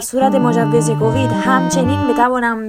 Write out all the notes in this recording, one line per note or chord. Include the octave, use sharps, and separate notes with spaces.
G#3 D4
G3
D#3
F3
D3
D#3
D3
C3 D#4
G#2
A#2
G3
G3
F3
F3
G2 D4